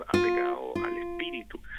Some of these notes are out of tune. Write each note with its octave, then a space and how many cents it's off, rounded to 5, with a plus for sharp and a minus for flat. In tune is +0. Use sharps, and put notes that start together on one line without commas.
F4 +20
F4 -10